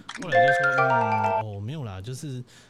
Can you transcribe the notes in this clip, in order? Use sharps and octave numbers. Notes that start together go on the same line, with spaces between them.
C5 F5 A6
G6
F6
A#4 E5 G5 D6
A#5
A5
G5
A#4 E5 G5 A5